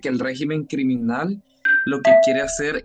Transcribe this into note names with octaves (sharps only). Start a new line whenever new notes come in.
G6
E5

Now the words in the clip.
que el régimen criminal lo que quiere hacer